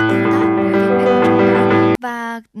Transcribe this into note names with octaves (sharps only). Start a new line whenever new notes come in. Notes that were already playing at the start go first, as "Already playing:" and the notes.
Already playing: A2 F#6
G3
A2
A2
G3
G3
B3
B3
A2
G3
A2
A2